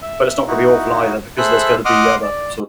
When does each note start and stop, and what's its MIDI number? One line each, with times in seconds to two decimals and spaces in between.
0.02 0.41 76
0.48 1.13 63
0.48 1.13 64
0.48 1.13 66
1.38 1.74 68
1.38 1.74 69
1.38 1.74 72
1.38 1.74 76
1.38 1.74 83
1.38 1.74 90
1.85 2.15 75
1.85 2.15 78
1.85 2.15 84
1.85 2.15 86
1.85 2.15 87
1.85 2.15 89
2.23 2.52 74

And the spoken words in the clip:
but it's not going to be awful either because there's going to be other sort